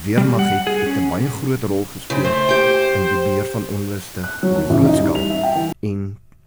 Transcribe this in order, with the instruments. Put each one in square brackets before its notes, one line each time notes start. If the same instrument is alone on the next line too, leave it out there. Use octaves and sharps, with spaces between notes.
[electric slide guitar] G3
F#5
G#4
C#4
[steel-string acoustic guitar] C#3 C4
[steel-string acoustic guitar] A3 [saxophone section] C5
[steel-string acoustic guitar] G4 G5
[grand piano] F#6
F#3
D#2
A1
D#4
G3
F7
E5
G5
E3